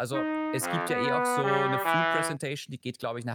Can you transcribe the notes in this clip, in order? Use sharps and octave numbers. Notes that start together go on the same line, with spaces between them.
D#4
F2
B3
G3
E3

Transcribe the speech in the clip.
Also es gibt ja eh auch so eine Full Presentation, die geht, glaube ich, eine